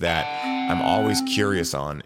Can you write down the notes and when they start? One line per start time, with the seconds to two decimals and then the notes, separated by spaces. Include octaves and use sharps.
0.07 F#5 A5
0.42 C4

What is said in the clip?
that I'm always curious on